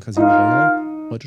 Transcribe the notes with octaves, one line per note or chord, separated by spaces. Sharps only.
D#4 F4 A#4 D#5 F5